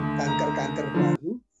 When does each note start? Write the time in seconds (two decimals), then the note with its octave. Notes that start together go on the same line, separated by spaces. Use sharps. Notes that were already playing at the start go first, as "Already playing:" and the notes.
Already playing: D#2 D3 A3
0.27 A#5
0.94 D3 F3